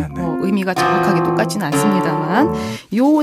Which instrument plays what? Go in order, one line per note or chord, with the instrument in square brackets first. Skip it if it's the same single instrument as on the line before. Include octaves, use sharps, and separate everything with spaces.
[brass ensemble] C4 F4
[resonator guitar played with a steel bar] A#2 F3 F#4 [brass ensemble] E3 C4
[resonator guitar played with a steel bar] D3 F#3 C#4 [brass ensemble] F3 A4
[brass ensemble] A3 A4